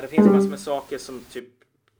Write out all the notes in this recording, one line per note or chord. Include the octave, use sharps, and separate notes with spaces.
G#3
G3